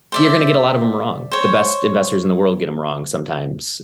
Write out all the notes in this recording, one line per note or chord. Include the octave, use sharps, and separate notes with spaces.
C5 D5 E5
C5 C#5